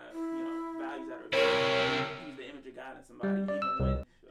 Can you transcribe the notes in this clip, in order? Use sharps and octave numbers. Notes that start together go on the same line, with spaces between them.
E4
C3 E4 A#4 C#5
G3
D5
E6
C2